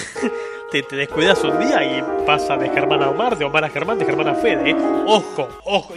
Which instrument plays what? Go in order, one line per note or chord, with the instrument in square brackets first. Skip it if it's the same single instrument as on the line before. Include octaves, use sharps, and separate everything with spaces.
[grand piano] G#4 A#4
A4 B4
G#4 A#4
E4 F#4
D#4 F4
F4 G4
D#4 F4
D4 E4
E4 F#4
F4 G4
G#4 A#4
G4
E4 F#4
D#4 F4
D4 E4
C#4 D#4
D4 E4
F#4 G#4